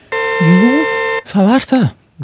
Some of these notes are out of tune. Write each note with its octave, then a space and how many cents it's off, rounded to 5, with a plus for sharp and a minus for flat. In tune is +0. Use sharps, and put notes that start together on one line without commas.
A4 +45 C5 +0